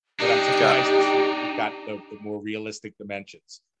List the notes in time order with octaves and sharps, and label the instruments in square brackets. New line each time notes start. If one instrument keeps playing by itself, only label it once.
[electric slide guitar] D4 D#4 [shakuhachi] G4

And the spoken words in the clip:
But I'm surprised to see that you've got the, the more realistic dimensions.